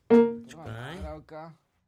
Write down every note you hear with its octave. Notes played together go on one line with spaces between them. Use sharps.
A#3